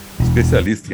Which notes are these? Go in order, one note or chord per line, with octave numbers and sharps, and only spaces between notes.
E1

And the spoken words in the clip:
especialista